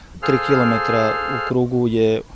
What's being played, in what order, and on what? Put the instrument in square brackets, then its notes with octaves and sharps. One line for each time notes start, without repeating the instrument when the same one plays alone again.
[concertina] G#4 A4 C5 F5 F6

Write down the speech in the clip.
3 km u krugu je